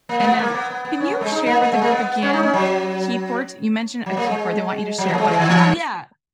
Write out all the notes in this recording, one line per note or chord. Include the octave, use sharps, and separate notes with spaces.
A#3
A#3
B3
A#3
B3
B3
B3
C#4
B3
G#3
D#4
A#3
A#3
G#3
A#3
B3
C#4
D#4
C#4
F#3
F#3
A#3
G#3
F#3
E3
A#3
G#3
E3
D#3
E3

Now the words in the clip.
And then Yeah. Can you share with the group again Keyport? You mentioned a Keyport. They want you to share what a Keyport Oh yeah.